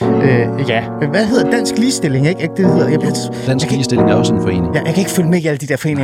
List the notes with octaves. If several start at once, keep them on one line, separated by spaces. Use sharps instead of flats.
A#2 F#3 A3 C#4
A#3 C#4 F#4
B2 G3 A#3 D#4
A2 F3 A#3 D#4 F#4